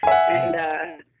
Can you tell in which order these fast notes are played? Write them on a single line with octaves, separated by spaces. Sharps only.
G#5 E5 F#5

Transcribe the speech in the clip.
and. uh